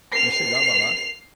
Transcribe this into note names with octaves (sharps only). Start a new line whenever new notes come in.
C7 F7